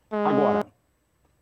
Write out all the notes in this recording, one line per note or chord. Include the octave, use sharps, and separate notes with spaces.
G#3